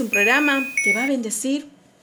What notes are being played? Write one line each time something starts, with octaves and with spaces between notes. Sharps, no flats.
D#7
C#7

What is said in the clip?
un programa que va a bendecir